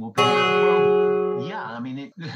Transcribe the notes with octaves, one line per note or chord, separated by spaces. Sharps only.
F#3 G#4